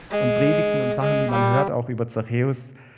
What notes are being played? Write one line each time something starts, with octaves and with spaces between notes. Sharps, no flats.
G#3
G#3
G3